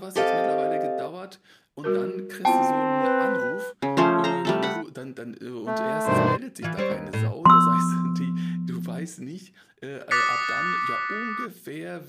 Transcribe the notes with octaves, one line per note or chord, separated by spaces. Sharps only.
C4 G4 A4 D#5 F5
G3 F#4 A#4
B3 C4 E4 F4 G5 A5
B4
C#3
F3 A3 C#4 C5
C5 A#5
G3 A3 A4
F#5 B5
A3
G2 B2 D#3 E3 D4 C5
E3 F4
G3 C4 C#5
D#2
A2
F3 B3 C6 E6
D6 D#6 F#6 A6 B6 C#7